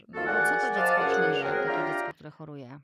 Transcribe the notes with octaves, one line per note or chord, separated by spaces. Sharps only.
D#3 F4 F#4 A4
F#4 G#4 A#4 D5 F#5
C5 D5 D#5 F5 F#5 A5
C#2 F#2 G#4 F#5
F#3 C4 G#4 A#4
D4 F4 G4 E5 G5 A#5